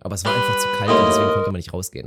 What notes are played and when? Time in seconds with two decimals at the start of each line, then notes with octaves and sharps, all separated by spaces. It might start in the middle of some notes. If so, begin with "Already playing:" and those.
0.25 G3 B4 C6
0.88 D#2 A2 G3 A#4 D#5 C6 D#6